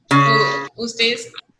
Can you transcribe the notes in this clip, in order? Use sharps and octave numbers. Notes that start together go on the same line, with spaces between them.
C#3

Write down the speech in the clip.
o ustedes,